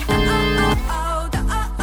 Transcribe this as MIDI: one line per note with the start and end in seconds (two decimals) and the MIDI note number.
0.09 0.74 50
0.09 0.74 56
0.09 0.74 68
0.09 0.74 81
0.09 0.74 84
0.09 0.74 91